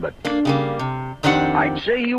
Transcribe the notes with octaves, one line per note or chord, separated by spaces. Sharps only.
A#3 D4
C#3 G3 A#3
C3
F2 D#3 C4 D4 G4 F#5